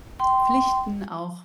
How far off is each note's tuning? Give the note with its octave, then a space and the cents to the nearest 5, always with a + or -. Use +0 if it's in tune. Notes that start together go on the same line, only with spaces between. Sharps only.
G5 -15 C6 -15